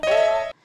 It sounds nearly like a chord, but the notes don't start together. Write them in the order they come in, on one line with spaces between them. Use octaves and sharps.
D#5 C#5 E5